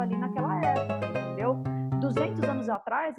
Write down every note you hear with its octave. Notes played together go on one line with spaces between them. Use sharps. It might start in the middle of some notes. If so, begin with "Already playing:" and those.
Already playing: F#3
G#3
D#3
G#2 D#5 F#5
C#5 E5
G#3 C#5 E5
C5 D#5
C3 C5 D#5
C3
C3
C3
A2 A4 C#5
A3 C5 D#5